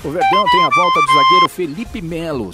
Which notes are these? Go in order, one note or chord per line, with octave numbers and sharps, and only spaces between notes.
G5
C6
B5
C6
D6
C6
D6
C6